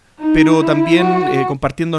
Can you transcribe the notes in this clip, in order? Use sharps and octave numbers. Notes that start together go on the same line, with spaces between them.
D#4
E4
F#4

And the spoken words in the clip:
pero también eh, compartiendo